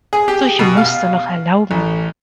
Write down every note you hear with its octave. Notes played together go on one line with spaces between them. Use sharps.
G#4
G4
B2
F5
A1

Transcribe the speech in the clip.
solche Muster noch erlauben,